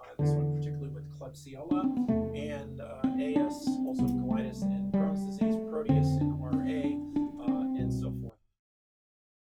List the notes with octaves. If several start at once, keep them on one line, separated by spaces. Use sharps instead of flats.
E2 D3
D4
C4
B3
E2 C3 A3
C4
D4
C4
C2 C3 B3
A3
G3
G3
A3
F2 D3 C4
D4
C4
D4
D4
C4
C2 B2